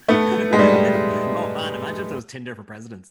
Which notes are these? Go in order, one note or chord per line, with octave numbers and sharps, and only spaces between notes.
A3 B3
G#3
G3 A3